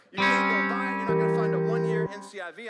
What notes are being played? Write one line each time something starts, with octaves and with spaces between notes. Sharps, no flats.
G3 C4 C#4
E3 G4 A#4